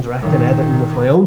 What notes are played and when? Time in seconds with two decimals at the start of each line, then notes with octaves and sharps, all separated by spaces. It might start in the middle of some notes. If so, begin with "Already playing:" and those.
0.21 A#2 D#3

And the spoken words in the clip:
directing, editing of my own